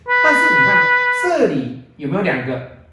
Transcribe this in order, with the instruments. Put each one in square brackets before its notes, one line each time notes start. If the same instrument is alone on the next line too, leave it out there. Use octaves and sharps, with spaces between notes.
[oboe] B4